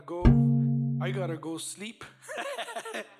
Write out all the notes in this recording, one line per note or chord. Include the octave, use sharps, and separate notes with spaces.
C#3 A#3